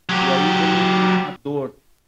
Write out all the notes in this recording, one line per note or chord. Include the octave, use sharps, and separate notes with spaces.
F#3 G4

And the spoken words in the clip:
E aí vem a, a dor,